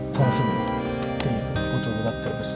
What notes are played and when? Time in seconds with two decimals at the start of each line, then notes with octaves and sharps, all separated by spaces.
0.20 A2 A#3 B3 B4 G5 B5
0.81 D5